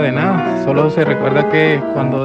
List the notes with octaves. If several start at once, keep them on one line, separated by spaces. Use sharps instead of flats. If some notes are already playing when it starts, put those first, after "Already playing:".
Already playing: B2 D#4
B2
G4
F#4
F4
F#3 E4
F#3 A#4
G#3 B4
G#4
G4
G#3 G#4
G#4
A#3 G4
E4
B2 D#4